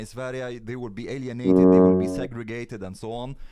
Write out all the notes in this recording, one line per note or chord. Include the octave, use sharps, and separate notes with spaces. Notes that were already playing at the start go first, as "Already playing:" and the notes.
F#2